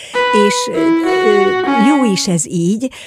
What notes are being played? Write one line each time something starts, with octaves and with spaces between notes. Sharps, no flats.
B4
E4
F#4
C#4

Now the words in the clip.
és jó is ez így,